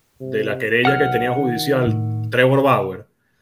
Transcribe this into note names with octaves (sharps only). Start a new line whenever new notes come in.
C3
B1 F#5 F6
D#3
A2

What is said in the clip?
de la querella que tenía judicial Trevor Bauer,